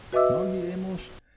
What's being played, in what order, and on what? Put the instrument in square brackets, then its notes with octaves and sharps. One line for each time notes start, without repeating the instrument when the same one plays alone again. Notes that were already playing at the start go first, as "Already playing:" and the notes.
[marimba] F#4 B4 D#5 E5 D6 E6